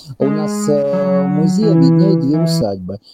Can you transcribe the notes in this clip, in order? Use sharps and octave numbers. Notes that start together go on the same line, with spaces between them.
G#3
F#3
E3
E3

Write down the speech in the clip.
у нас э, музей объединяет две усадьбы.